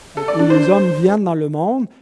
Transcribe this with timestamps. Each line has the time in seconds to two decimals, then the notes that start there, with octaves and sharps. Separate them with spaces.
0.17 A4
0.28 D5
0.39 D4
0.50 C5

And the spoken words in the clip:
euh, où les hommes viennent dans le monde